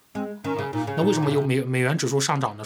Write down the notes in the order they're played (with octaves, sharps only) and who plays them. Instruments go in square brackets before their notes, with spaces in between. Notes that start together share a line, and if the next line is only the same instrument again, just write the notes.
[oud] G#3 [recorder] C4
[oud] D#3 [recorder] C#4
[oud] C#3
[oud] A#2 [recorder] D#4
[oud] C#3
[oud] A#2 [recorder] D#4
[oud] C#3
C3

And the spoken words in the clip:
啊，那为什么有美美元指数上涨呢？